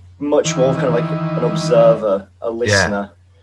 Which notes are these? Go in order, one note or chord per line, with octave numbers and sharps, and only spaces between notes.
D#3 E3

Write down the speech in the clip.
much more kind of like an observer, a listener,